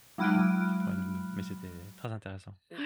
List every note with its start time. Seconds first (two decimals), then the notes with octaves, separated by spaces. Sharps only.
0.18 F#3 G#3 B5 F6 F#6 D7